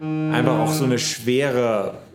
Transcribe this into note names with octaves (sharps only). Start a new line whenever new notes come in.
D#3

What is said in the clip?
einfach auch so eine Schwere,